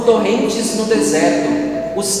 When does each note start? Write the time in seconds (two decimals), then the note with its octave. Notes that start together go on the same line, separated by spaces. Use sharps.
0.16 D4
0.43 A4
0.68 E5
0.95 D4
1.21 D4
1.48 D4
1.74 E5